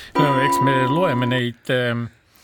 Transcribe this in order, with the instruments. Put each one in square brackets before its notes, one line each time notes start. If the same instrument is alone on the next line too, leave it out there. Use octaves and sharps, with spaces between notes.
[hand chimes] C#4 F4 B4 B5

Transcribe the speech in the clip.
no eks me loeme neid äh